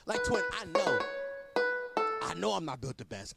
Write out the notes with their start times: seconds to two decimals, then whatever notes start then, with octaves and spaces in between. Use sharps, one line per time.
0.15 B4
0.34 B4
0.75 C#5
0.87 B4
1.00 C#5
1.56 B4
1.97 A4